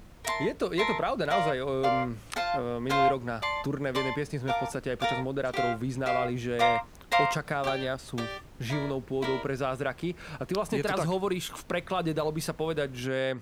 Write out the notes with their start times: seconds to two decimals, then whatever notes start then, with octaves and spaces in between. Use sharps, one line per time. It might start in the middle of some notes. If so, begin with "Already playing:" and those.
0.25 A#4 E5 A5 C6
0.78 A#4 E5 A5 C6
1.30 A#4 D5 F5 C6
1.83 A#4 D5 F5 C6
2.36 F4 C5 F5 A5
2.89 F4 C5 F5 A5
3.42 D5 A5 C6
3.95 D5 A5 C6
4.48 A#4 F5 A5 D6
5.00 A#4 F5 A5 D6
5.54 G4 C5 F5
6.06 G4 C5 F5
6.59 C5 F5 A#5 D6
7.12 C5 F5 A#5 D6
7.64 G4 D5 G5
8.18 G4 D5 G5
8.70 E4 A#4 D5
9.22 E4 A#4 D5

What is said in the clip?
Je to, je to pravda, naozaj. Um, minulý rok na turné v jednej piesni sme v podstate aj počas moderátorov vyznávali, že očakávania sú živnou pôdou pre zázraky. A ty vlastne Je teraz tak. hovoríš v preklade, dalo by sa povedať, že